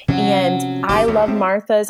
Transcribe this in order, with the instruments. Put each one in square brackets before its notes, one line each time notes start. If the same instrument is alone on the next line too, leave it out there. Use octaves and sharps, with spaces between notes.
[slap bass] C3 F3 C#4 [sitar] F#3
[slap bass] F#1 G#2 D#3 [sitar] G4
[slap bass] D2 [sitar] A2
[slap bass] C4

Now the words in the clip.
And I love Martha's.